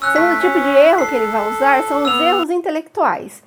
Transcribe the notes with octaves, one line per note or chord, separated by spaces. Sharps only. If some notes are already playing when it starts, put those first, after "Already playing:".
C#4 E6 F#6
A3 B6
C#4
A4 C7
B3 E6 F7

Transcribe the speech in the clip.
Segundo tipo de erro que ele vai usar são os erros intelectuais.